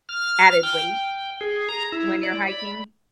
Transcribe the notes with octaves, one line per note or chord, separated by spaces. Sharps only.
F6
G5
G#4
A#5
E4
D5
B5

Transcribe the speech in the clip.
added weight when you're hiking